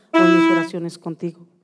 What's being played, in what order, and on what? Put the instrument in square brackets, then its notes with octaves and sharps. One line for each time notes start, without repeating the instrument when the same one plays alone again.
[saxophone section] E4